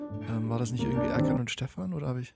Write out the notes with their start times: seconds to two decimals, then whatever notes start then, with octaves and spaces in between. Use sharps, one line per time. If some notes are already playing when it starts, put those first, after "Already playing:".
Already playing: D4
0.10 A2
0.44 G3
0.79 C2 A#3
0.96 D4
1.13 C3 D#3 G3 C4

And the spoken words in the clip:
ähm, war das nicht irgendwie Erkan und Stefan oder habe ich?